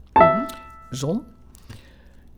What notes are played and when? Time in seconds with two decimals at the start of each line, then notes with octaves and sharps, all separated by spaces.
0.16 E5 A5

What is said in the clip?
Mhm. zon.